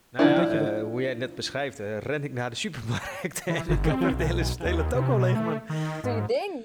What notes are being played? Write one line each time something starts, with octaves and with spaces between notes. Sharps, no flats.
F3 D4 E4
E3
G1
C4
B1
D#2
C3
B2
A3
D#3
G#2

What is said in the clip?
Nou ja, je uh, hoe jij het net beschrijft, uh, ren ik naar de supermarkt en ik koop even de hele, de hele toko leeg, man. Doe je ding.